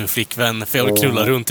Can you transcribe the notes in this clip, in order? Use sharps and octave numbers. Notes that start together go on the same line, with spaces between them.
G#2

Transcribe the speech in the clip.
min flickvän, för jag vill knulla runt